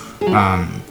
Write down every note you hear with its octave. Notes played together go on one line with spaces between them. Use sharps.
G#4
F#3
E4
A#4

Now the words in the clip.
啊